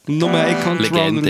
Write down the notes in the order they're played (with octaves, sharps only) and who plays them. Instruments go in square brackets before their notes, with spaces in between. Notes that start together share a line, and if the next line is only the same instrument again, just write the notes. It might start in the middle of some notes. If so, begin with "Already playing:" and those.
[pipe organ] E3 [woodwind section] G3 A3 B3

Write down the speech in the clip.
Und nur ein Controller Legende.